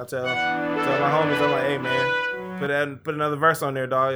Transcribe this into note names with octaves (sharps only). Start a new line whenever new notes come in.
E3 B3 D4 F#5
A4
B4
B4
F#3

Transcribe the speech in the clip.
I tell tell my homies, I'm like, hey man, put that put another verse on there, dog.